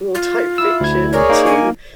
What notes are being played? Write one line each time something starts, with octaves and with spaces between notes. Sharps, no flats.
F4
E4 E6
D2 G#6
G#4 A#4 C#5 D5
A#3 D#4
G#5